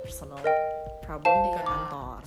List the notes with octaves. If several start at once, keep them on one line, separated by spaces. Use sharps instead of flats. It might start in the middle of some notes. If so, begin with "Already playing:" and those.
Already playing: C5
A#4 D#5 G5
C5 F5 A5
D6